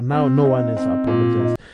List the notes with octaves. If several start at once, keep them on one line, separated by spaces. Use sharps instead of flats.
C4
D#4
C4
A#2
D#4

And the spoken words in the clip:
now, no one has apologized.